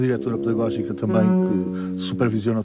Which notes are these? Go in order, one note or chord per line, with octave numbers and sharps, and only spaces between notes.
C#2
F#3
F#2